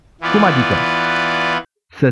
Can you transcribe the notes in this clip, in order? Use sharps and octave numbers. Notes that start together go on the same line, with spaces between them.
E3 B3 F4 B4 D5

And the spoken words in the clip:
Cum adică? Să